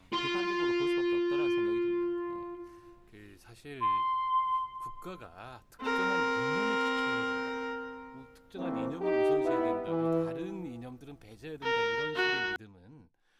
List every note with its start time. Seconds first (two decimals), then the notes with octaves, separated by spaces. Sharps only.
0.13 F4 C6
3.81 C6
5.80 C4 A#4
8.57 D#2 E3 A3 A#3 C4
9.01 D#4 G4
9.43 B3 E4
9.88 E3
11.63 A#4
12.16 F#4